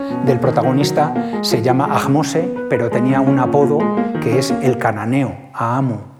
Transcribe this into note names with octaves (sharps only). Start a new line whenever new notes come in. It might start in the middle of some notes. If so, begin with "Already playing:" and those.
Already playing: C#4
B2
A#3
D#3
D#3
F#3
B2
A#3
G#3
F3
F3
G#3
C#3
C#3
B3
B4
B4
G#3
C#3
C#4
A#2
A#2
G#3
A#3
D#3
C#4
A#3
A#3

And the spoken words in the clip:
del protagonista se llama Ahmose, pero tenía un apodo que es el cananeo, Aamu,